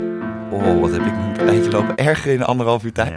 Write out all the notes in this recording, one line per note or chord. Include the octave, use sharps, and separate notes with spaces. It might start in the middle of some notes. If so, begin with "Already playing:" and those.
Already playing: F3 A3
A2
F3 A3
A2
F3 A3
A2